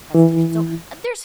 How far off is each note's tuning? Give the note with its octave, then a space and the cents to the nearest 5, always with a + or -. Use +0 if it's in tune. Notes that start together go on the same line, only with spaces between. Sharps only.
E3 +0 E4 +0